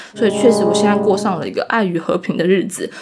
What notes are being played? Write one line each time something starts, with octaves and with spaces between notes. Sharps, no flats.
A2 C#3 G3 G#3